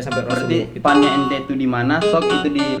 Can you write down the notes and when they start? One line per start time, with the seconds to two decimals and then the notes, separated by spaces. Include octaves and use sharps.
0.12 F4
0.30 F4
0.88 F#4
0.95 G#4
1.02 F#3 F#4
2.02 G#3 G#4
2.22 G#4
2.30 F#3 F#4
2.59 D4